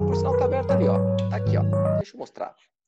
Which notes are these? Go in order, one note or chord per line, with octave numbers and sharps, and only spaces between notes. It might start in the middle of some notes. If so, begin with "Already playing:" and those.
Already playing: F#2 D#3 F#3 G#4
A#4
B4
G#2 F#3 C#5
B4
C#5
G#2 D#3 F#3
C#5
D#5